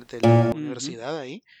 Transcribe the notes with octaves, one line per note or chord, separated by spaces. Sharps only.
A#2